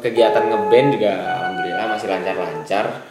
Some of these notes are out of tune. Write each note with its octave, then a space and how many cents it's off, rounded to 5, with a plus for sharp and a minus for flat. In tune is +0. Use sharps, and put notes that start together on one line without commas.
G#4 +40
F#5 +5
A4 -5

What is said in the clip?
kegiatan ngeband juga alhamdulillah masih lancar-lancar